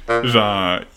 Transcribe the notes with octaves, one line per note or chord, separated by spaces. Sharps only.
A#2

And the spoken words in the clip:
genre,